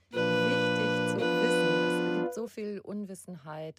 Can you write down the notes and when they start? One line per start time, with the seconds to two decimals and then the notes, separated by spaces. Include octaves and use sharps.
0.13 A#2 F3 A#3 D4 B4
1.19 F3 B3 D4 F4 B4